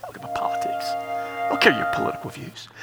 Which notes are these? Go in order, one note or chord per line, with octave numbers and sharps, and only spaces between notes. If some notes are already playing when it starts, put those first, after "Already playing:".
C#4 D#4 A#4 D#5 F5